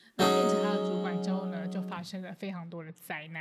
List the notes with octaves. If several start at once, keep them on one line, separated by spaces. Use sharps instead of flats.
F#3 G#3 C#4 D#4 G#4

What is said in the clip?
那变成他的主管之后呢，就发生了非常多的灾难。